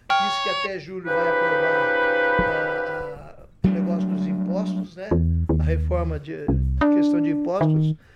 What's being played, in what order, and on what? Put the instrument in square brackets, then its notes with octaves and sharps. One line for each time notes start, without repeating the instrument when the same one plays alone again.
[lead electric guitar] C#5 [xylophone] G5 F6
[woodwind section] C#3 F3 D#4 G4 B4
[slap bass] F#3 G3 A3 D4
[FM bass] E2
D#2
C2
D4
D#3